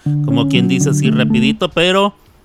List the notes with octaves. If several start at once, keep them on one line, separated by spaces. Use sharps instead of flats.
D3
C#4
F#3
D3
A3
A3